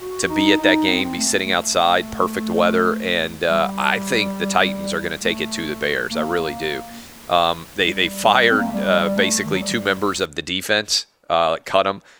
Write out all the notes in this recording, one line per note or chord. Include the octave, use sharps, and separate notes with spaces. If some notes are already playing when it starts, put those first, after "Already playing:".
F#4
D#4
D#4
C4
A3
A3
G3
A3
A#3
G3
C4
A#3
A3
G3
A3
D#3
F#3
G3